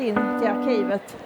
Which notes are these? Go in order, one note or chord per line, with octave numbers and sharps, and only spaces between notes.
B3 D4